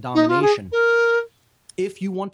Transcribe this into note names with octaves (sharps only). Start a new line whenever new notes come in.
D#4
F4
G#4
A#4